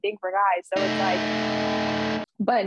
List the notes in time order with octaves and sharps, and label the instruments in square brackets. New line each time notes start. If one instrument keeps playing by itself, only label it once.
[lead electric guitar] A3 D#4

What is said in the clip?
thing for guys so it's like but